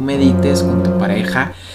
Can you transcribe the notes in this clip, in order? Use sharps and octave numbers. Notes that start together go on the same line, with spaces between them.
F#2 F3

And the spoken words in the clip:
medites con tu pareja,